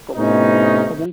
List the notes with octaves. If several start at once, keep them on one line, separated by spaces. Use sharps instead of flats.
A2 C3 B3 C#4 D#4